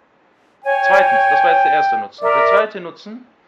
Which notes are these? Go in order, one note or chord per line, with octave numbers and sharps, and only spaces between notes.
C#5 G5 G#5
A#4 D5 E5